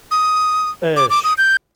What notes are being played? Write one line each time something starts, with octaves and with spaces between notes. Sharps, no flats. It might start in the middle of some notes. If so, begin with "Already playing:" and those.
D#6
D6
D6
D#6
G6